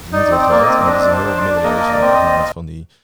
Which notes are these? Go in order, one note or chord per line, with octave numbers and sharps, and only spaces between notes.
D#4 D5
C4
D5
A#3
D#5
C4
C4
D4 D5
C5
D5
A#3 D#5
D5
C4
D#5